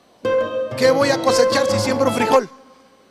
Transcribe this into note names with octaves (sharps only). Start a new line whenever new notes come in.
C5
D#5
C3
E3
C3
E5
C5
C#5
G#2
D#2
E5
A4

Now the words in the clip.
¿Qué voy a cosechar si siembro frijol?